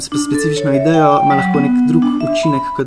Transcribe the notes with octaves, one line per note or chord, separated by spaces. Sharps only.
D4
A4
C#5
E5
G5
G5
F#3
B3
D4
E5
B5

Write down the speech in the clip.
s specifično idejo, ima lahko nek drug učinek, kot